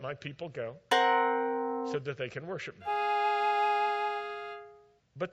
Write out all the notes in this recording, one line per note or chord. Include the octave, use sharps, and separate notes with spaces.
C4 A#4 F#5
G#4 F5 G#5